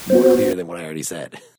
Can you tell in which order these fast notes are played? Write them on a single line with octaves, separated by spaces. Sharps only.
C5 B3 F#4